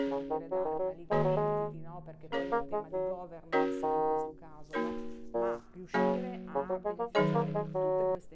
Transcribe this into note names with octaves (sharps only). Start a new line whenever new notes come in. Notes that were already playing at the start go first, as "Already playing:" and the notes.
Already playing: C#4 G#4 C#5
C#3
D#3
F#3
D#3
F#3
D#3 G#3 A#3 F#4 C#5
F#3
G#3
A#3 C#4 G#4 C#5
A#3
G#3
F#3
D#3 C#4 F#4 A#4 C#5
D#3
A#3 D#4 F#4 A#4 C#5
A#2
C#3 F#3 A#3 F#4 C#5
C#3
F#3
G#3
A#3
D#3 F#3 G#3 D#4 G#4 C#5
A#3
G#3
F#3